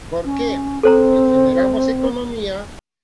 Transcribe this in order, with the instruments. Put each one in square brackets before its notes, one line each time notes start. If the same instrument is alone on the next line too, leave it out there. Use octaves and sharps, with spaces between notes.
[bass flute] C#4
[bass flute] C4 [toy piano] A4 C5 A#5